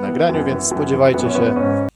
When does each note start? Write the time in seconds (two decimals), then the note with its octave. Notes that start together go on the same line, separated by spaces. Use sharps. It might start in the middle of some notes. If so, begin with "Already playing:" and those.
Already playing: B3
0.08 E3
0.29 F#2
0.51 E3
0.71 F#2
0.93 E3
1.14 F#2 B3
1.25 C#4
1.35 E3 B3
1.46 B3
1.56 G#2 C#4